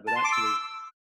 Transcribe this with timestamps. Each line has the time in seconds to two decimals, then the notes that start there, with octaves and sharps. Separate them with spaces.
0.08 A5
0.16 C6
0.24 D6
0.33 E6